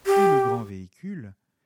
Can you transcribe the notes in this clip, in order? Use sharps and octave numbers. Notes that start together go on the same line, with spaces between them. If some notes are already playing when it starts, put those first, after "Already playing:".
G4